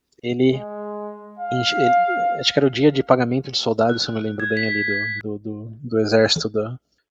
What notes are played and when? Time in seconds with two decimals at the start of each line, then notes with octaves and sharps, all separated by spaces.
0.53 G#3
1.39 F5
3.89 F#6
4.40 G#6
4.57 B6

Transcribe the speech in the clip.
ele, ele, acho que era o dia de pagamento de soldados, se eu me lembro bem ali do, do, do, do exército da